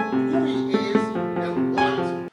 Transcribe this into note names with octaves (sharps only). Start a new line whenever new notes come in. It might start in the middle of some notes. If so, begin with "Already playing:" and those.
Already playing: A3 G#5
C3
C3
C3
A3
A3
F3
F3
C3
C3 G#5
F3